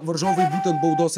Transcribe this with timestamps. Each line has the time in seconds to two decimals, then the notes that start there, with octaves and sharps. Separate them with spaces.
0.25 G5
0.37 F#5
0.51 G5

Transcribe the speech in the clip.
varžovai būtent baudos